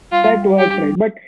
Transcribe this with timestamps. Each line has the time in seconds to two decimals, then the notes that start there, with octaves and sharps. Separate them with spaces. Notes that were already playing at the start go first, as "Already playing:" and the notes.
0.12 G3 F4
0.42 G3
0.58 G4
0.74 D4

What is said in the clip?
that works right but